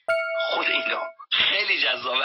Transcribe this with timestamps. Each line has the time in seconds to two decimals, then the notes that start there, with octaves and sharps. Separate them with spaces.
0.08 E5 F6 C#7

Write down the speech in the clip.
خود اینا. خیلی جذابه.